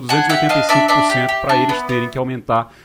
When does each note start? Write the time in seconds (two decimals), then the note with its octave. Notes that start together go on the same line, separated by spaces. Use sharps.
0.09 D4 F#5 G#5
0.29 G4 E5 F#5
0.49 D4 D#5 F5
0.69 D4 D5 E5
0.88 D4 D5 E5
1.10 G4
1.29 G4
1.49 D4
1.69 B3
1.89 B3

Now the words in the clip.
285% para eles terem que aumentar